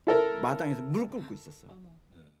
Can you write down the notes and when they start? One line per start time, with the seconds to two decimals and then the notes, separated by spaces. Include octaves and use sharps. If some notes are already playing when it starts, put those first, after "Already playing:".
0.07 E4 A4 A#4